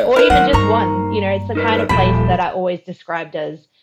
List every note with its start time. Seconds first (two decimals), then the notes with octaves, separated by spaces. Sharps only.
0.16 E4 A#4 B4
0.30 D#3 F#3 D#4 A#4 C5 F#5
0.53 G2 A#3 A#5 C#6
1.55 D#4 A#4 B4
1.89 D#1 F3 F4 G4 A4 B5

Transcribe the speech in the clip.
yeah. Or even just one. You know, it's the kind yeah. of place that I always described as